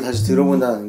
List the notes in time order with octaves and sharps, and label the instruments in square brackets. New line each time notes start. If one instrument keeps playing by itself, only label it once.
[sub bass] G#2
A2
F#3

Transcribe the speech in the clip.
다시 들어본다는